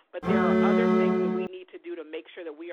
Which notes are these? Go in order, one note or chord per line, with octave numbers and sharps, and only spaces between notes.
F#3 A3